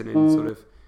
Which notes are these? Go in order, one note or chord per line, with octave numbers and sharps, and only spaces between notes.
D#3